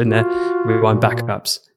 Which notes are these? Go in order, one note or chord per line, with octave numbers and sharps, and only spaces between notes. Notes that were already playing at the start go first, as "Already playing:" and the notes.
F4 F#4
A#2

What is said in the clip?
in there, Rewind backups,